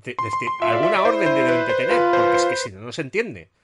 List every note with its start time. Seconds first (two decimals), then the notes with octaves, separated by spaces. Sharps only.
0.19 C6
0.33 C6
0.47 C6
0.61 F4 E5
0.72 D5
0.83 E5
0.94 D5
1.05 E4 C5
1.26 C5
1.48 B4
1.69 C5
1.91 F4 B4
2.13 C5
2.34 C5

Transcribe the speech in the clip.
de- alguna orden deben de tener, porque es que si no, no se entiende.